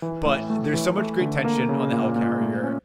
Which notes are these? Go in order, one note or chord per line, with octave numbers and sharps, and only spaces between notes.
E3
A2
A3
E3
A3
D3
A#3
C#3
A#2
A#2
A3
C#4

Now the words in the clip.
But there's so much great tension on the Helicarrier.